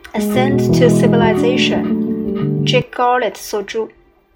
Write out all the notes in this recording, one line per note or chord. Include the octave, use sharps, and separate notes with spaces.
G#3
B2
B2
E3
G#3
G#3
F#4
D4
A3
F#3
A3
A3
G3
D3
D3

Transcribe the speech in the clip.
Ascent to Civilization》，Jack Garlett 所着，